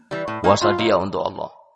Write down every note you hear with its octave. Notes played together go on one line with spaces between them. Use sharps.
E3 G3
A2
F#3 A#3 D#4
A2 F4
F#3 A#3 D#4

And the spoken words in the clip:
Puasa dia untuk Allah.